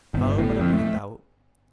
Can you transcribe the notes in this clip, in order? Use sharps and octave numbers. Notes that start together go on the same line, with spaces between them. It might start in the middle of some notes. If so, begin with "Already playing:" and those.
G1
A2
F2
A3